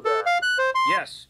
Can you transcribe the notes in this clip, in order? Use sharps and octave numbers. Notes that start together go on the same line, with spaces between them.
A4
F5
F#6
C5
C6